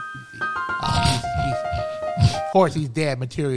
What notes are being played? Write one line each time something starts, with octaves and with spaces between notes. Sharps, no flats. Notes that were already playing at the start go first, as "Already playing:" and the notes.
Already playing: D#6 G6
D#6 G6
C6 F6
C6 F6
A#5 D#6
F5 A#5
F5
F5
D#5
F5
D#5
D#5
F5
D#5 G5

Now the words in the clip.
You see, oh, he's, he's, of course, he's dad material.